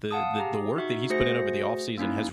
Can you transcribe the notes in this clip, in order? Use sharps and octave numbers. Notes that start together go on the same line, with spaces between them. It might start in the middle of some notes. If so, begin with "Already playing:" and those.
F5 F#5 A5 D#6
G4 G#4 A#5
D#4 F#4 E5 C#6
A3 F#4 G#4 C5 A#6 C#7
A#3 C#4 D#4 E4